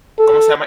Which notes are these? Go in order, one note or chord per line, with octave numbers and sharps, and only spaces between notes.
A4